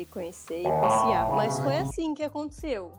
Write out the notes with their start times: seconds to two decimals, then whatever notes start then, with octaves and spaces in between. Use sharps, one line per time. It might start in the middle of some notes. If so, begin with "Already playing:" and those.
0.65 D#2
0.83 A2
1.29 C#3